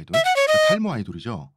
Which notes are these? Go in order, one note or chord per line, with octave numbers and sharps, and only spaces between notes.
E5
F#5
C#5
D#5